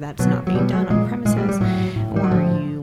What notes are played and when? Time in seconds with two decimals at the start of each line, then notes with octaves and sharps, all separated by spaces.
0.19 B2 F#3
0.47 F#3
0.55 B2 G3
0.73 F#3
0.90 A#2 G#3
1.25 A#2 G#3
1.37 G3
1.49 G3
1.61 A2 F#3
1.96 A2
2.16 G3
2.24 F#3
2.31 A2 F3